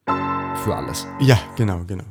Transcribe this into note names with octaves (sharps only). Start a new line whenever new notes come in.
F#1 F#2 A5 C6 E6